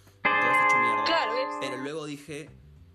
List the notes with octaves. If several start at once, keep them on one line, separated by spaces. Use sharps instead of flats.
D4 G#4 C5 D5